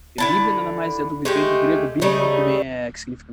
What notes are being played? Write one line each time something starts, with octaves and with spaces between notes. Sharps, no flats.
D3 E4 A5
G#3 A3 G4
C#3 G3 A3 D#4